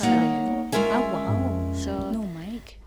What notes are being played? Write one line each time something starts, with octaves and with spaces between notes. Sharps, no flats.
A#3 D#4 C#5 F#5
G#3 C#4 F4 A#4 E5 G#5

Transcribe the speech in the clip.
talaga lang yan? po. Ah, wow. So, No mic.